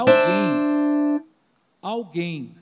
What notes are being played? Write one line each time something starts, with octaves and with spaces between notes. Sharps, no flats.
D4 C5 E5